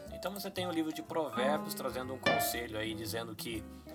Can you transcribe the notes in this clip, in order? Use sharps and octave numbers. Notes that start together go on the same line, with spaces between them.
G#3 D#6
D5 E5 F5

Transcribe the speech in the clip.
Então você tem o livro de Provérbios trazendo um conselho aí dizendo que